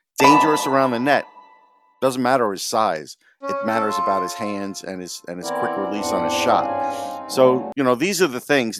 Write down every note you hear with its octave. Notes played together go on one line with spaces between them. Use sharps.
A5 B5
C#4
A4
F4
E3 B3 C4 E4 A#4 D5
E2 G#2 C4 D4 D5 F#5
G2 C4 C#4 F5 G#5
C4 D#4
C#3 E3 F#3 G3 A3 B3
D2